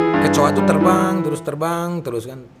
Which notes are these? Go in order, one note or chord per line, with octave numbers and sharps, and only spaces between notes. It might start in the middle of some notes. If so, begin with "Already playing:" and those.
Already playing: E3 G#4
G2
G2
G3
E3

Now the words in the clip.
kecoa tuh terbang terus terbang terus kan.